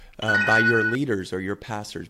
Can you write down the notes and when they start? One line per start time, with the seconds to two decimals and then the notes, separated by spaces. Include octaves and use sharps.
0.22 F#7
0.28 F#6
0.34 A#6
0.41 D#7
0.47 F#6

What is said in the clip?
um, by your leaders or your pastors.